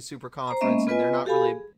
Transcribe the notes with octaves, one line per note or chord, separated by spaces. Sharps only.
C5 A#5
G#3 A#3 B3 C#4 D#5 E5
B3 F4 B4 D#5 G#5
F#4 G4 A4 F5 G#5 B5
G#4